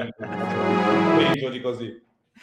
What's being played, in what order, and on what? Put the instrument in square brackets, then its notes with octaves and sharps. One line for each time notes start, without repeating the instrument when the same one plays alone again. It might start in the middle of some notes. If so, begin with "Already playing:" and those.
[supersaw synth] G#2 F#3 G#4
E4
A2 E3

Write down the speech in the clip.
un po' peggio di così.